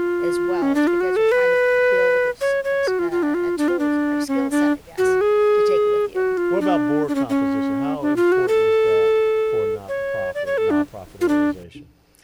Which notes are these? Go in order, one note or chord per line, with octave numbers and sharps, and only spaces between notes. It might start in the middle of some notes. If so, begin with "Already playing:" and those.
Already playing: F4
C#4
D4
F4
F#4
A4
B4
C#5
C#5
F#4
F4
F4
D4
F4
D4
F4
D4
C#4
D4
F#4
G#4
F#4
F4
D4
D4
C#4
C#4
D4
F4
F#4
A4
C#5
D5
C#5
A4
D4
F4
D4